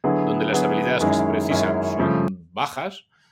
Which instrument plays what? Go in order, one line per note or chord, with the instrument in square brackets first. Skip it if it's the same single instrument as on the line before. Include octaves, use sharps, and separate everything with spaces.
[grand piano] D3 F#3 B3 E4 G#4
D3 F#3 B3 E4 G#4
F#2 D#3 G#3 C#4 E4
F#2 D#3 G#3 C#4 E4
C#3 F3 A3